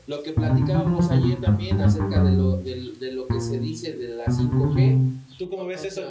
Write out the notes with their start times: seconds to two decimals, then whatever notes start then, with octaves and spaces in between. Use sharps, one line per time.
0.37 A#2
0.49 C3
0.62 D3
0.75 E3
0.87 F3
0.99 F3
1.11 C3
1.23 B2
1.47 G#2
1.71 G2
1.84 G#2
2.00 G2
2.16 F#2
3.30 A#2
4.27 B2
4.39 B2
4.52 C3
4.64 D3
4.75 C3